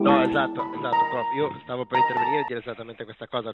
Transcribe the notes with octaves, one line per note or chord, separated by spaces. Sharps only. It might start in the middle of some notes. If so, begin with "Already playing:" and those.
Already playing: G#3 B3 E4 G4
A5
A5
B5
A#5
A#5
A5